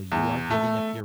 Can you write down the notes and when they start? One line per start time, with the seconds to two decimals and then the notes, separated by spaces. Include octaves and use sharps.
0.12 E2
0.51 A3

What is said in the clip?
you are giving up your